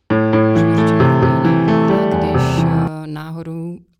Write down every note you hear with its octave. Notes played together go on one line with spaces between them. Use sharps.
A2
A2
E3
A3
C3
C3
E3
A3
G3
E2
C3
E3